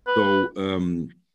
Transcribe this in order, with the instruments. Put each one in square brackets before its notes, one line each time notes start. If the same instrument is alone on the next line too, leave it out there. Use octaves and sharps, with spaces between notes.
[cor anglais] B4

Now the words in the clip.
So um,